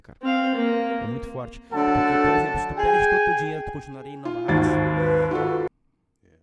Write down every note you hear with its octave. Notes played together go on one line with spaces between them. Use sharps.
C4 F5
A#3
D3 F#3 A3 A4 F#5 A5
G#4 G5 G#5
F4
G#1 D#2 F#4 A6
B4
F4 F#4 A4